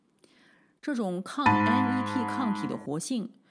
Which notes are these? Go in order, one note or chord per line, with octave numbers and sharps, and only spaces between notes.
G#2 A5 B5 A6 D#7